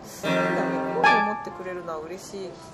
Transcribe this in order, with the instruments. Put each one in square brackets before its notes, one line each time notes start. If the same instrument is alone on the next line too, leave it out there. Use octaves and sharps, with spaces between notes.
[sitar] F2 D#3 G3
[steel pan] G#5 A5 D6